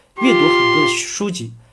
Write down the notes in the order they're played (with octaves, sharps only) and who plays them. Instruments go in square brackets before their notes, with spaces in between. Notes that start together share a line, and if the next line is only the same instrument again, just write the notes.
[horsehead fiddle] F4 G4 [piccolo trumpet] C6